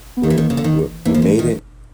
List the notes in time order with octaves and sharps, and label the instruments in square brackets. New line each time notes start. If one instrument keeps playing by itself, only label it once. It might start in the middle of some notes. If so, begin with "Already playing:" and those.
[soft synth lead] B3
[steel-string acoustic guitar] D#3 [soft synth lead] A#3
[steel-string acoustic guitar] E3
D#3
C#3
D3
D#3
[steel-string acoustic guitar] E3 [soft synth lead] A#3
[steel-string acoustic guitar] F3
E3
[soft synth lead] A3
[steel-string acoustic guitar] D#3